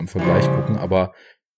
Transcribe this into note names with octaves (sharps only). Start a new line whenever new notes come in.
C#3 E3 F3 G3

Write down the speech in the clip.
im Vergleich gucken. Aber